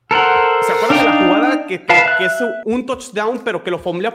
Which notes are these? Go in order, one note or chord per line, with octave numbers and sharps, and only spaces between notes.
A4 A#4 C5 F#5
D4 D#4 F5 G5
B4 F5 A5
E5 F#6